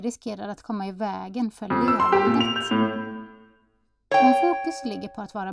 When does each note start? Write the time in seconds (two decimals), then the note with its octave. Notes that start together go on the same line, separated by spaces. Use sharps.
1.70 F2
1.88 E6
2.00 C6
2.12 G4
2.26 A#2
2.41 F7
2.56 G6
2.71 A2
4.11 C#5 G5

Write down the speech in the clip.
riskerar att komma i vägen för levandet. Om fokus ligger på att vara